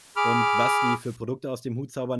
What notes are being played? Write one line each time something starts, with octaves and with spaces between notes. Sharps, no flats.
G#4 B5 D6 F6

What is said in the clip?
und was die für Produkte aus dem Hut zaubern.